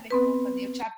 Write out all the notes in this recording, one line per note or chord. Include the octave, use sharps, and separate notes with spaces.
B3 C4 B4